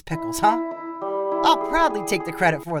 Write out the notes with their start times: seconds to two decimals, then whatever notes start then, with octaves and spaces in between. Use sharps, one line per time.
0.12 E4
0.42 E4
0.71 E4
1.01 G3
1.32 E4
1.61 G#4
1.90 G#4
2.20 G#4